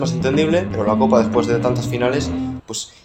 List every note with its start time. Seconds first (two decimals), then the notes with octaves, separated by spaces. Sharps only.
0.04 E3
0.20 G2
0.37 G3
0.53 G2
0.70 G2
0.87 A3
1.03 G2
1.19 G2
1.37 D4
1.52 B2
1.69 B2
1.86 B2
2.02 C4
2.19 E2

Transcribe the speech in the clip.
más entendible, pero la Copa después de tantas finales, pues